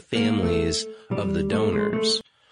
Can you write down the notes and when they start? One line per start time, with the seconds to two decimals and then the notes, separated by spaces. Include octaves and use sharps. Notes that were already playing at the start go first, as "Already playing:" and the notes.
0.15 A#3
0.43 A3
1.11 G3
1.52 A3
1.72 G#3
1.93 A3